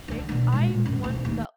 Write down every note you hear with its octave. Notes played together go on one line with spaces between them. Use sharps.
D2 D3
B2 D3
A#2 G#3
F#2 D#3
E1 D2
D#2